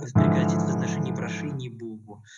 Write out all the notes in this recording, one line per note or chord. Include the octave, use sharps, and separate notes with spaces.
G#2 D3 E3 F3